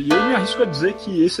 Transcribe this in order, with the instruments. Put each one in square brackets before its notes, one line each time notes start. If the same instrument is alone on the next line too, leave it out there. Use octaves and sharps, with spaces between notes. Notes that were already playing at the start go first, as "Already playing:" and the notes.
[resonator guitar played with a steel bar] A3 A#3 D4 B4 E5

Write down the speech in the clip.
E eu me arrisco a dizer que esse